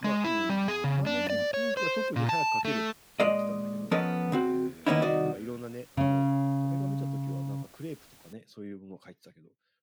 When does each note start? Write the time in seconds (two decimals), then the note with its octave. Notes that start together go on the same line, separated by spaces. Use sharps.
0.04 G#3
0.24 E4
0.50 G3
0.68 G#4
0.84 C#3
1.06 D4
1.30 D5
1.54 C#5
1.77 C5
2.16 A#2
2.29 A5
2.65 A3
3.20 A#2 G#3 D5 D#5
3.91 F3 B3 C#4 A4 A#4 D#5
4.32 C#3 C4 F#4
4.87 D#3 A#3 B3 C#4 D#4 E4
5.02 C2 D#3 F#4 D5 D#5
5.97 C#3 C#4